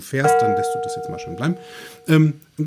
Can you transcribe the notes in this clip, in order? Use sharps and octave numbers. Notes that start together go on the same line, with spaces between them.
A#4 F#5 F6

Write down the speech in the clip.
fährst, dann lässt du das jetzt mal schön bleiben, ähm, ein